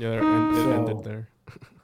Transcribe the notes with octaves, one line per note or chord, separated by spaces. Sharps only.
D#4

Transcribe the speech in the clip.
Yeah. And it So- ended there.